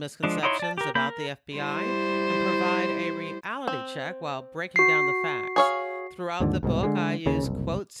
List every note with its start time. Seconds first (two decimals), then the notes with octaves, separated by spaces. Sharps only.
0.24 F3 G#3 D4
0.43 D#4 E4 F#4 C#5 C6
0.59 D5 A5
0.78 G4 A#4
0.95 A#3 B5 G6
1.09 A#4
1.55 G3 E4 C5
3.67 C4
4.76 F#4 C7
5.56 G#4 C#5 F5
6.40 D#2 G#2 D3 F3
6.63 C2 G#2 B2
6.83 D3 E3 G#3
7.26 D#2 C#3
7.43 F#1 C2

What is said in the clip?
misconceptions about the FBI and provide a reality check while breaking down the facts. Throughout the book, I use quotes